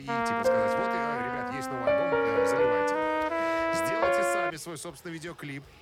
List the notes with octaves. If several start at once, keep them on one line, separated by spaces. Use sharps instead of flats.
A#3
A#3 C5
B3
C4
C#4 D5
A#4
B4
D4 B4
D#4
E4
F4 C#5